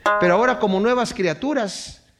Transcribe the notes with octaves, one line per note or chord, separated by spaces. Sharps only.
G#3